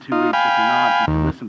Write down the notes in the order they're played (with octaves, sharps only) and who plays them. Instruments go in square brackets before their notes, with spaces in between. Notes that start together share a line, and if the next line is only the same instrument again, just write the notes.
[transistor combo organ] D#4 F4
F5 G5 G#5 B5
D#2